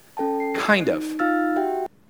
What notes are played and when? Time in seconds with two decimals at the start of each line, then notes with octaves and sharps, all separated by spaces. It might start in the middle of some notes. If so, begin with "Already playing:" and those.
0.17 C#4 A4 G5 A5
0.40 C7
0.86 D#4
1.19 D#4 F4 F5 E6 F6 A6
1.56 F#4 G4 E5 F#5 G5